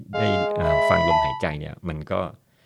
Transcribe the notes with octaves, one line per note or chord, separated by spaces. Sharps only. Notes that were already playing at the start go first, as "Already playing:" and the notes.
G#3 F5
E5 B5
G#5 A5